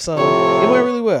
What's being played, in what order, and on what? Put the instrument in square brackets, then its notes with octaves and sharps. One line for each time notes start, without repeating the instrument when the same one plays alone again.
[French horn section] A2 C3 F3 [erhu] C#5